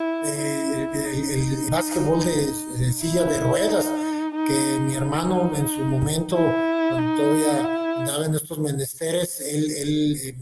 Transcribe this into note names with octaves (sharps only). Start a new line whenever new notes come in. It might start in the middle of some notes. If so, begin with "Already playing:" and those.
Already playing: E4
E4
D#4
E4
D#4
D#4
D#4
E4
D#4
E4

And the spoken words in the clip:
eh, el, básquetbol de, silla de ruedas, que mi hermano en su momento, cuando todavía andaba en estos menesteres, él, él